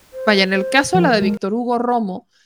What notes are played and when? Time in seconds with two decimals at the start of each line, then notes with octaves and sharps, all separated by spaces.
0.13 C5
0.53 C5
0.94 F3 A#4
1.22 G#3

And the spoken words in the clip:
vaya, en el caso de la de Víctor Hugo Romo,